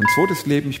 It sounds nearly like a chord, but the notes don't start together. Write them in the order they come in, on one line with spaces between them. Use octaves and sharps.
G#6 B5 C7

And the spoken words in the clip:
ein zweites Leben. Ich